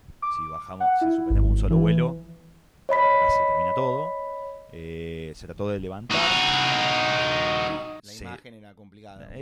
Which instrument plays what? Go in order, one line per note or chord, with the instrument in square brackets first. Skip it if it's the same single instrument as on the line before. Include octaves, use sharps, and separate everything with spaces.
[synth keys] D6
F#5
E4
G#1
E3
[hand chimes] C#5 D#5 B5 B6
[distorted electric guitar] D#4 F#4